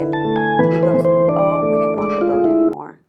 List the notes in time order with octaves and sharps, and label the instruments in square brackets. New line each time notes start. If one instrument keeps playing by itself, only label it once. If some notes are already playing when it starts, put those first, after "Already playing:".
Already playing: [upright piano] D3 E4 B4
[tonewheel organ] A5
[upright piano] A3
[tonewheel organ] G#5
[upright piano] E3 [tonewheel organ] B4
[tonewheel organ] C5
[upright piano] E3
[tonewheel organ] C5
[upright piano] D4 [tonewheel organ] D5
[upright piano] A3
[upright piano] G#3 [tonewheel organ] D5
[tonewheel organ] F4
[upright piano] G#4
[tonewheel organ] E4